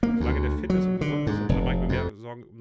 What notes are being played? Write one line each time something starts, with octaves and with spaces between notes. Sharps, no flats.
A#3
D2
F#3
D3
G#2
F1
F2